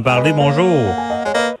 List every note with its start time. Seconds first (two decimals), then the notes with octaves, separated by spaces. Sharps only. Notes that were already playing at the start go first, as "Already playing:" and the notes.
0.09 G#3
0.16 B4 D#5
0.24 G#3
0.40 A#3 C#5 F5
0.87 F#5
0.98 G#5
1.10 D#5 F#5
1.25 G#3 C#5
1.34 A#3 B4 D#5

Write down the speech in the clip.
parler. Bonjour.